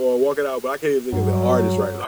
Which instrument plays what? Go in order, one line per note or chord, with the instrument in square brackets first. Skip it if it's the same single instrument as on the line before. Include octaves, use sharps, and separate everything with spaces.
[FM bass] G2 [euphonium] F#3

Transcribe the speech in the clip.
or walk it out, but I can't even think of the artist right now.